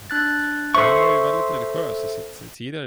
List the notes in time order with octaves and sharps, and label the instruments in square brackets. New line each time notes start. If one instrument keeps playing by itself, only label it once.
[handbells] D4 F#6 A6
[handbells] A4 C5 E5 [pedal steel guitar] C6 C#6